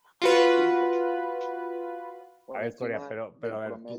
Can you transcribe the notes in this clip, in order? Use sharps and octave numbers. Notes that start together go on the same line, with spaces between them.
F4 F#4 B4